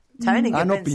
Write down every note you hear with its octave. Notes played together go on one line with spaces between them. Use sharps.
A#3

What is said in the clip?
¿saben en qué Ah, no pensé?